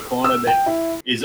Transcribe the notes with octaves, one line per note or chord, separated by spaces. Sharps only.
E6
G5
E4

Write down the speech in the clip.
corner that is